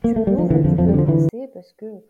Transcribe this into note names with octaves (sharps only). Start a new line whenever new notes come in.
A#3
A3
G3
F3
D3 E3
F2 F3
F2 F3
G3
D3 F3
D3 E3